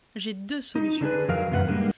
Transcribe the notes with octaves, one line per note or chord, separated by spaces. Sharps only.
D#4
D3 D4 G#4 B4
F2 D#3 F#3 A#4 F5
F#2 A2 C3 F4 B4 F#5
G3 G#3 A#3 D4